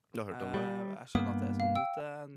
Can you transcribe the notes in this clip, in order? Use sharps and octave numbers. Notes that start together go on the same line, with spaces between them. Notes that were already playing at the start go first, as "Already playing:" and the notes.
G3
G2 A#3 B3 D#6
F5
G5 E6